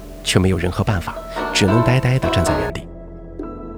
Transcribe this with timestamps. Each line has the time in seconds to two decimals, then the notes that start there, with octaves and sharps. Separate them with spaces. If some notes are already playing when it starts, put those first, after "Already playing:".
1.16 E5
1.36 D4 F#4 A#4
1.68 E4 A4 C5
2.23 E4 F#4 C5 D5 E5
2.46 D4 D#4 G#4 A#4 C#5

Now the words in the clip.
却没有任何办法，只能呆呆地站在原地。